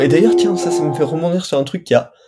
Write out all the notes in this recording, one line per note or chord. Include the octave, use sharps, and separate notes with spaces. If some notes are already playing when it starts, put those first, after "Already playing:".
Already playing: F3 A3 F4 F5
C4
G#3 F#5
F3
F#5
F3 G5
A5
D#4 G#5
G5
A#3 F5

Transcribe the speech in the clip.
Et d'ailleurs, tiens, ça, ça me fait rebondir sur un truc qui a...